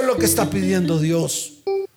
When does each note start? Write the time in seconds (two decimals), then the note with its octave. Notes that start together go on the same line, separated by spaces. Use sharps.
0.18 F#2 D3 E4
0.40 D4
0.62 C#4
0.85 D4
1.67 G4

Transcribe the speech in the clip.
es lo que está pidiendo Dios.